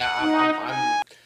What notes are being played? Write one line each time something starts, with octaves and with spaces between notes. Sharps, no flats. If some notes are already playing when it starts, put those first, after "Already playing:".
Already playing: F#5
D#4
G#5